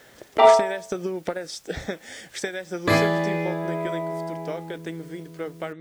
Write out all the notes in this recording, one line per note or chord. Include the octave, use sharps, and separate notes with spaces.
A4 E5 G5 A#5 D6
E2 E4 G#4 B4 D5 G5